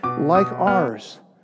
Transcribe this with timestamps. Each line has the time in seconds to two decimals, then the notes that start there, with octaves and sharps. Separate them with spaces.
0.03 B2 D6
0.35 B2 D#6
0.67 B3 F6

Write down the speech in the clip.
like ours,